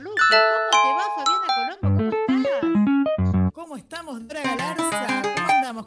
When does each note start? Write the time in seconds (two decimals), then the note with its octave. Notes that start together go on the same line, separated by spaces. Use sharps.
0.17 E6 F#6 A6
0.31 A4 E5 A5
0.73 G#5 C6 D7
1.26 E6
1.49 G5
1.83 G2
1.99 A3
2.12 A4
2.29 C4
2.45 C#5
2.63 E4
2.75 G#3
2.87 C#4
3.06 D#5
3.18 F#2
3.34 F#2
4.44 C4
4.59 F3
4.78 E4
4.92 G#3
5.09 C4
5.24 G#4
5.37 F3
5.49 G5